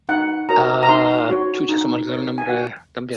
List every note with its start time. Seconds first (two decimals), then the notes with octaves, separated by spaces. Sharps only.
0.09 D#4 F#5
0.49 F#4 A#4 C#5 A#5
0.83 A#5
0.89 D#4 C6
1.29 F#4 C#5
1.69 D#4
2.09 A#4 C#5
2.38 G#5
2.49 F#4 F#5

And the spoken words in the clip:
Ah, chucha, se me olvidó el nombre también.